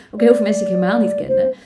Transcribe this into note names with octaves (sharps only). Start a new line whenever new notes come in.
D5
C5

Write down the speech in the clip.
Ook heel veel mensen die ik helemaal niet kende.